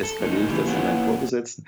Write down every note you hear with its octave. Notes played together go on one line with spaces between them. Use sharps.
A4
G#2 C#3 F3 A#3 D#4
E3 C#4 E4 G4
A#3 B3 C#4 E4 F#5